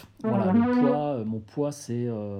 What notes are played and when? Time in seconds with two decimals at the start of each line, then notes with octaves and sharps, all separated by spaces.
0.24 A3
0.34 G3
0.44 F#3
0.54 A#3
0.64 B3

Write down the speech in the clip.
voilà, le poids, mon poids, c'est